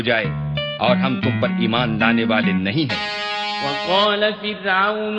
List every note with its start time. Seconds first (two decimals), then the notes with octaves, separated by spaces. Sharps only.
0.24 D2
0.57 D5
0.88 F#3
1.06 G3
1.23 A2
1.44 F#3
1.77 D2
2.01 A#3
2.44 F#3
2.90 G#3 G#4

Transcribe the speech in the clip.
جائے۔ اور ہم تم پر ایمان لانے والے نہیں ہیں۔ وقال فرعون